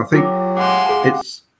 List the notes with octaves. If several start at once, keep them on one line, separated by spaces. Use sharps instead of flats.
F#3 F4 G4 A#4 D6
G#3 G4 F5 F#5 C6 D6
G#4 A#5